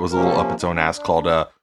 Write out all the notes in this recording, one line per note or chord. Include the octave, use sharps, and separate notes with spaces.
C3 F3 A#3 C#4 A#4
A4
D#4
C#4
D4
D4